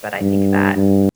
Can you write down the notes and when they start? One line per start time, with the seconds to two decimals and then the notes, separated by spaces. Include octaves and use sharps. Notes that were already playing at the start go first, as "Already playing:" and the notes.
0.21 G2
0.76 G2